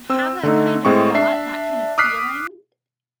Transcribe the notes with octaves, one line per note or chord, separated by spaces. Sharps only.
C4 E6
D3 A3 D#4
A2 G#3 C4 C#6
D4 E5 C7
D6 D#6 F6 F#6 B6 C7